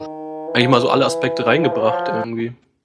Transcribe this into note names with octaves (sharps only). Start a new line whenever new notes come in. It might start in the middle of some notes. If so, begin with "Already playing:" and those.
Already playing: D#3
E3
F3
E3
D#3
E3
F3
E3
F#3
F3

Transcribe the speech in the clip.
eigentlich mal so alle Aspekte reingebracht irgendwie.